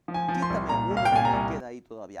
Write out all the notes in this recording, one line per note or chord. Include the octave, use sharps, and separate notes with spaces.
F3
G#5
F3
C6
C2
A#2 A#5
C2
F5
G5
A#2 G#5
A#5
C2